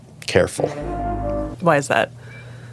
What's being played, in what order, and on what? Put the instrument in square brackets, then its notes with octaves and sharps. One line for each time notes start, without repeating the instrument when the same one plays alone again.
[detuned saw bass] D3
[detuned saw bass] G#1 [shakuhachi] F4
[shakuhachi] D5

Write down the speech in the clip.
careful. Why is that?